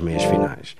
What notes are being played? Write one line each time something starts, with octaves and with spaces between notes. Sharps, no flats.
G2 D3 F3 D4